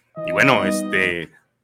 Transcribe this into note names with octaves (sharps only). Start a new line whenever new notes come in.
E3 D#5
G3 B3 D#4
E3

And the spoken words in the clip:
y bueno, este,